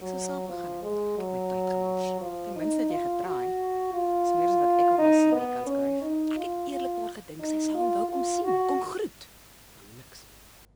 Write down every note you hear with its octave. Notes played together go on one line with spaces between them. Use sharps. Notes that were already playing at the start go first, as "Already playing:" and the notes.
Already playing: F#3
F3
G#3
F#3
F3
D#4
F4
F#4
F4
D#4
B3
C#4
D#4
F4
F4
D#4
F4
F4
F#4